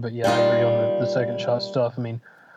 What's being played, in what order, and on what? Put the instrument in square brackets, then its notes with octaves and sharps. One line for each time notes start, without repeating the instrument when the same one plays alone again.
[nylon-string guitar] G3 A#3 D#4 F4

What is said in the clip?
But yeah, I agree on the, the second shot stuff. I mean,